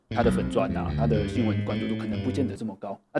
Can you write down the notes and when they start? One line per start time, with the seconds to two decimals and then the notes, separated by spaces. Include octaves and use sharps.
0.11 A2
0.23 B1
0.38 C3
0.69 F2
0.88 D2
1.13 G2
1.35 G#2
1.69 A2
2.13 G2